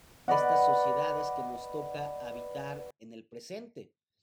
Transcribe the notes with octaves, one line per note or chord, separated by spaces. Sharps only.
B4 D5 D#5 F#5